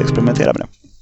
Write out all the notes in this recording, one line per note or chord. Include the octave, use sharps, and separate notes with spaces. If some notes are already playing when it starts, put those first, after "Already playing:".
Already playing: C3 D#3 G#3